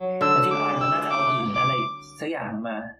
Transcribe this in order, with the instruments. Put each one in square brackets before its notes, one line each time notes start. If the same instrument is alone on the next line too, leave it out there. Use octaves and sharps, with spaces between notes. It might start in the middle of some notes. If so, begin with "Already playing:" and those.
Already playing: [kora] F#3
[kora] D3 [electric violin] E6
[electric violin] D6
E6
D6
D6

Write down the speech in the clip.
แต่ที่ปลายมันน่าจะเอาหินอะไรสักอย่างมา